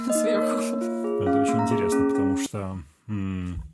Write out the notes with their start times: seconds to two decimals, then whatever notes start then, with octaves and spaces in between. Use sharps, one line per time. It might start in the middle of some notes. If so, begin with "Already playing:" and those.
Already playing: A#3
0.10 D#5
0.15 D#4
0.27 A#4
0.37 A#3
0.42 C#5
0.59 A#3
0.81 F4
1.04 G#4
1.26 C#4 F5
1.48 A#3
1.59 A#5
1.71 G#4
1.92 C#4
2.15 C#4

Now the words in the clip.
сверху. Это очень интересно, потому что